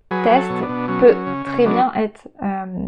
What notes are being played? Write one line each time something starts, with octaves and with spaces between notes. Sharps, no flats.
F#3 G#4 B4
F#3
A4 C#5
B2
B3 D4
B2
F#3 C#4
F#3
C#3
C#3
F#3 B3 D4